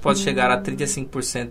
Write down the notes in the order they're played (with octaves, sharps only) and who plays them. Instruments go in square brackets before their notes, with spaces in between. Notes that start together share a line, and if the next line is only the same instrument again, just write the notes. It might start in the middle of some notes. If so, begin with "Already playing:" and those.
[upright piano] G3